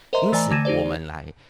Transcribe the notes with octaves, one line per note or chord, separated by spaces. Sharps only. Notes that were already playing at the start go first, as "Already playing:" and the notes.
A#4 C5 D#5 E5 A#5 C6
E3 A3 D5 G#5 A#5
D3 A3 G#6 A#6 D#7 E7
D#4 G4 C5 D5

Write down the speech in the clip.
因此，我们来